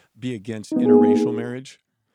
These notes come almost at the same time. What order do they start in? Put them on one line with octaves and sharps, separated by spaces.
D#4 B3 A#3 G#4